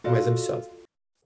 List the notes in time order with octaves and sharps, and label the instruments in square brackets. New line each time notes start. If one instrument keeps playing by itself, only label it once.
[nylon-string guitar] F4 F#4 A4 D5 D#5 F5